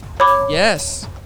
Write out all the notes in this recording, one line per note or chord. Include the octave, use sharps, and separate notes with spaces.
C#5 B5 D6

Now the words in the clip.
Yes,